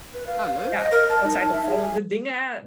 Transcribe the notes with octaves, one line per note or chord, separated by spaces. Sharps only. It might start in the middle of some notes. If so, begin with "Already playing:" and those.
B4
F5
F5
C5
D#5
A#4
A5
D#4
A5
E5
G#4
G#5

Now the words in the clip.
nou, leuk. Ja, wat zijn opvallende dingen?